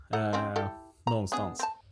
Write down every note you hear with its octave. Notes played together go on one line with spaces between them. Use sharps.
A4 F#5 A#5
F3 C4 C#4
E4 G4 A4
A#5
B3 D4 G#4
C4 A5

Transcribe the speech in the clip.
Eh, någonstans.